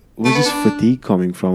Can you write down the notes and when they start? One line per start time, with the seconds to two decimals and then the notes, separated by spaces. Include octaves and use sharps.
0.25 A3
0.35 B3
0.45 D4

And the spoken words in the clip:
where's this fatigue coming from?